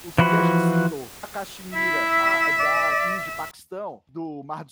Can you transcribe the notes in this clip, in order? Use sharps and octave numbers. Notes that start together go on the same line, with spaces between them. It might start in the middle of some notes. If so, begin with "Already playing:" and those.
E3 F3 F#4 B5
E4 E5
D5